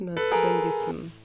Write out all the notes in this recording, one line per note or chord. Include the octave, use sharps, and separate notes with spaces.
A4 B4
G#4 A#4